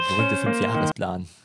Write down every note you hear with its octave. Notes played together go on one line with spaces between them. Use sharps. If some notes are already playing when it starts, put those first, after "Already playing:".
Already playing: C5
C#4
A#3
D#3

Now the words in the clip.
Der berühmte Fünfjahresplan.